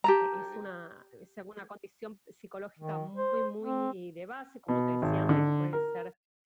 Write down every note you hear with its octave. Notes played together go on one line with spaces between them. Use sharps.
G4 A5 A#5
D#3
C5
C4
B2
G#1
D3
A#4